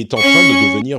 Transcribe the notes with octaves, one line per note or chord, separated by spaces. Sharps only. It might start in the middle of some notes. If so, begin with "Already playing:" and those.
C#4 C#6